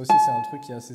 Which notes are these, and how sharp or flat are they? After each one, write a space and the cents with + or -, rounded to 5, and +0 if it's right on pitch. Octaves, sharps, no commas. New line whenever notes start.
A5 -45